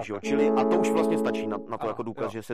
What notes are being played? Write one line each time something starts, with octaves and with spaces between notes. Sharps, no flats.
A3 C#4 E4 G#4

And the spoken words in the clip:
Že jo? Čili, a to už vlastně stačí na, na to ano, jako důkaz, jo, že se